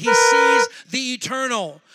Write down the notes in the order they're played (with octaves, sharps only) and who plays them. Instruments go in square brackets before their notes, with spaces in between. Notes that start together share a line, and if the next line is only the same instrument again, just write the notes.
[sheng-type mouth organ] A#4 B4